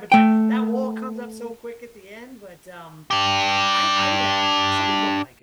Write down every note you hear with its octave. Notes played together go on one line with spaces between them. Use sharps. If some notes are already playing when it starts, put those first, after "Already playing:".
A3 G5
D4 G4